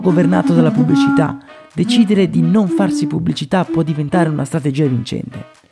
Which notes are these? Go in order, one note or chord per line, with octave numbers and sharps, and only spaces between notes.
D4
C#4
D4
C#4
B3
A3
B3
C#4
A3
B3
A3
B3
E4
D4
E4
E4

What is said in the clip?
governato dalla pubblicità, decidere di non farsi pubblicità può diventare una strategia vincente.